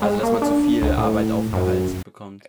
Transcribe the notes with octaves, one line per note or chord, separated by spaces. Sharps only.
G#3
A#3
D4
C#2
A2
F#2